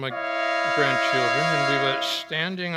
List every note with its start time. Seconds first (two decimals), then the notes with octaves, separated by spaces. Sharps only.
0.11 E4 C#5 D#5 F5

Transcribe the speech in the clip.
my grandchildren, and we were standing